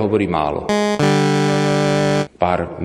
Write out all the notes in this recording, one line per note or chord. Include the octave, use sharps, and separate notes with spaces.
G#3
D3 G3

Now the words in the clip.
hovorí málo. Pár